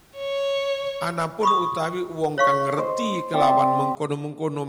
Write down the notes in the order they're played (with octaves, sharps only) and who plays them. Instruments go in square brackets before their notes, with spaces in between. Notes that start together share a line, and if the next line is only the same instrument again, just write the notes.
[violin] C#5
[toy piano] B5 C#6 D#6
C#5 F5 C#6
[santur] C5 D#5
C4 D5 E5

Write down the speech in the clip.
Anapun utawi wong kang ngerti kelawan mengkono-mengkono